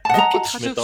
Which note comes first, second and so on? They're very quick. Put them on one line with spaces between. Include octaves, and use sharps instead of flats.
A5 F#5 D#5 A#5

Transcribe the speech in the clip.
Wypieprzmy Odhaczył to.